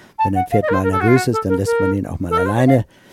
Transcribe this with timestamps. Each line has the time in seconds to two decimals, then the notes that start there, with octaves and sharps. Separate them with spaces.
0.18 A5
0.35 F#5
0.51 F5
0.62 D#5
0.68 A#4
0.73 C5
0.83 A#4
0.92 A4
1.00 F#4
1.07 F4
1.16 F#4
1.32 A4
1.48 A#4
1.65 A#4
2.30 A4
2.37 A#4
2.45 C5
2.56 C#5
2.67 F5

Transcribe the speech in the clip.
Wenn ein Pferd mal nervös ist, dann lässt man den auch mal alleine